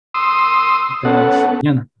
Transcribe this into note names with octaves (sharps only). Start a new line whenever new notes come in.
C6 D#6 E6
B3 C#4 A4 F#5